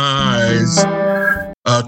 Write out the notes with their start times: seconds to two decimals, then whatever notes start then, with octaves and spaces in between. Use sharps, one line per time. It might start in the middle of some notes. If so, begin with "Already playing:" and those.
0.19 G3
0.48 E3
0.77 G3
1.35 D4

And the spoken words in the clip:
eyes, uh,